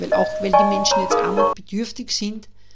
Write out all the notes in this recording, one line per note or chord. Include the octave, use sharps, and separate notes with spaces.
D#5
D5 D#5 G#5 A5 C#6
C#5 A#5 B5
D#4 G#4 A#4 F5 D#6
D#4 A#4 C#5 A#5 C#6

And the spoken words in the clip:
Weil auch, weil die Menschen jetzt arm und bedürftig sind,